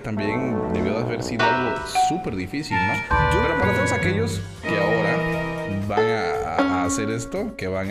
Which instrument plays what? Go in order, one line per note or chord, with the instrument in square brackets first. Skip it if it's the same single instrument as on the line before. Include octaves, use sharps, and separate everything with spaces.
[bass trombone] B1 [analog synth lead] A3
[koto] F#4 G4 B4 [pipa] C5 A#5 [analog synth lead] E5
[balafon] F#5
[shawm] A#4 [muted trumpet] A5
[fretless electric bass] A#1 D#2 [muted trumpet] B4 [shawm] D5 [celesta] A5 C6 G6
[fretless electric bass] F#2 A#2 [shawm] C#5
[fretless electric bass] G2 E3
[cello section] E3 A#4 D#5
[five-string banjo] A4
C#4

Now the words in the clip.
también debió de haber sido algo súper difícil, ¿no? Yo Pero para imagino- todos aquellos que ahora van a, hacer esto, que van